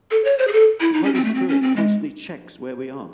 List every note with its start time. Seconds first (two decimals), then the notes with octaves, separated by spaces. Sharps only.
0.11 A4
0.24 C#5
0.38 C5
0.48 G#4
0.52 A4
0.80 E4
0.94 D#4
1.04 C#4
1.14 C4
1.25 A3
1.35 C4
1.48 C#4
1.62 C4
1.76 G#3